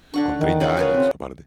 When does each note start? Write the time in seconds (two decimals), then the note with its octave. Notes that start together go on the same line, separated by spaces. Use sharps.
0.14 D3 D4 F#5 C#6
0.39 D#3
0.60 C#3 F4 F#5
0.77 G#4 A#4 B4 C#5
0.94 C4